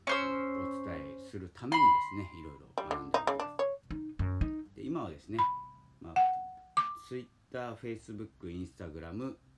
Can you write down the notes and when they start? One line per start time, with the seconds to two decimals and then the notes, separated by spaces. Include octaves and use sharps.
0.07 C#4 C5 E6
1.72 B5 C6
2.78 G3
2.91 D3
3.14 D#4
3.27 C#3
3.40 D4
3.59 C#5
3.91 D#4
4.19 F#2
4.41 D#4
5.39 B5
6.16 F#5
6.77 D6